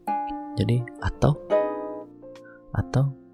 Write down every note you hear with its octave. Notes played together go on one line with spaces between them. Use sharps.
D4 G#5
D#4 G#4 B4 D#5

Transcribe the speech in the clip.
Jadi atau atau